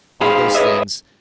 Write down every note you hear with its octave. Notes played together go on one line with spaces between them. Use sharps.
G#2 G4 G#4 C5 F5 B5
B4 C#5 D#5 E5